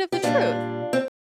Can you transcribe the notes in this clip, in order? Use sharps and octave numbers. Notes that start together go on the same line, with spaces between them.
G4
A#2 G3 D4 F4
C4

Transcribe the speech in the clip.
of the truth?